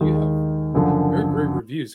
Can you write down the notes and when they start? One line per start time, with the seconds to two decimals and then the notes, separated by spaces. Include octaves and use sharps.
0.01 D#2 D#3 G#3
0.74 F#1 F#2 D3 F3